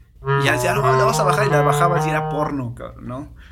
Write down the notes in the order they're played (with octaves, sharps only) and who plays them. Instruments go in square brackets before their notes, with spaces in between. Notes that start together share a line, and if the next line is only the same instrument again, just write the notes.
[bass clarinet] C#3
A#2
B2
C#3
C3
D#3
D3
C#3
D3
D3
D#3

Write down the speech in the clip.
Y ya decía, "Ah, no mames, la vas a bajar y la bajabas y era porno, cabrón, ¿no?